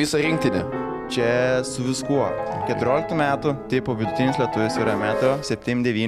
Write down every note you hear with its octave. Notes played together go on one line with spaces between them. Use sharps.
C4 G#4 C5
C4
C3
C4 F#4 A4
E3
C4
E3 G#4 C5
E3
E3
C3
C3
C3 D#5
A2 A4 C#5
A2 C5 D#5
E5 G#5
A2 F#5 A5
G#3 E5 G#5
A2
E5 G#5
G#3
C4 E5 G#5
A2
A2
G#3
G#3
A2
E3 E5 G#5
E3
F#5 A5
E3
E3 E5 G#5
C4
F#4 A4
G#3
G#3 A4 C#5
C5 D#5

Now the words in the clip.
visa rinktinė. Čia su viskuo. 14 metų, tipo vidutinis lietuvis yra 1,79